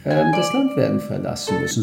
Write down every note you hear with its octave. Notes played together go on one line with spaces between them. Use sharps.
G#5
D5
A4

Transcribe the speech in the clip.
ähm, das Land werden verlassen müssen.